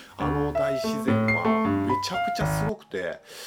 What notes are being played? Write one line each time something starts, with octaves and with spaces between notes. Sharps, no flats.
D2
E5
A3
A2
C7
A3
G2
B5
F5
G#1